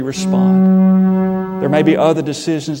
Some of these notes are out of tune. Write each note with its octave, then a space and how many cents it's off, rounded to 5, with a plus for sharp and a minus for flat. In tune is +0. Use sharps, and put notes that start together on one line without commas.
F#3 +30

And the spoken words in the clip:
respond? There may be other decisions